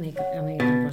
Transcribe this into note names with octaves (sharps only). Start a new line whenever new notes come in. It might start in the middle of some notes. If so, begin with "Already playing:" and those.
C#5 F#5
B2 A6 B6